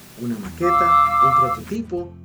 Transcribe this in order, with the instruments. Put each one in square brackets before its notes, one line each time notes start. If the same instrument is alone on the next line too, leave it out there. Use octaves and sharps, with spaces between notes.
[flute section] F5 D6 E6